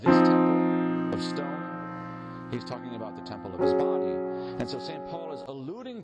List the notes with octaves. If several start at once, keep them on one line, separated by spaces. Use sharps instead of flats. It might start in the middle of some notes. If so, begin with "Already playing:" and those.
F3 C4 D#4
F#3 C#4 G#4